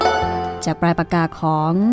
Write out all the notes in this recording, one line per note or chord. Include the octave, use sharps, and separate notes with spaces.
A4 F#5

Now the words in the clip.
จากปลายปากกาของ